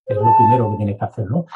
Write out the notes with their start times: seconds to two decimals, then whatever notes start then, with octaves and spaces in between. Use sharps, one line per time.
0.08 C5
0.15 G#4
0.22 A5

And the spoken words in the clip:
Es lo primero que tienes que hacer, ¿no?